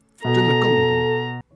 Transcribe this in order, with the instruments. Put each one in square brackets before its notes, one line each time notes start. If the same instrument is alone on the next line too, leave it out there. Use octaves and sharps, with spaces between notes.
[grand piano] B2 [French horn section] A4 [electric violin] A#5